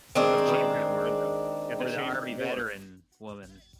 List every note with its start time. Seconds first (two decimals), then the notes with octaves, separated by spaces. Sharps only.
0.15 D#3 G#3 C4 D4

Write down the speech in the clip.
with the, the broken door. window. At Or the army door. veteran woman.